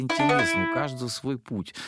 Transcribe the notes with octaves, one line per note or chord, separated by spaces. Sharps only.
E4
D4
B3
E4